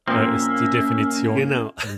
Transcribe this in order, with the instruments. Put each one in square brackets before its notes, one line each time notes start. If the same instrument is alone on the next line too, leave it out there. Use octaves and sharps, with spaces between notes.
[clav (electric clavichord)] A#2 F3 C4 [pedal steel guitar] A#3 [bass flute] C#4 [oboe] E5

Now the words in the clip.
äh, ist die Definition Genau. im